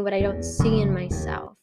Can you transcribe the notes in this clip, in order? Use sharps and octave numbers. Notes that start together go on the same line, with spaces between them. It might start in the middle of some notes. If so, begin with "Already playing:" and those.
E2
F#1 C#3 F#3 A3
D#2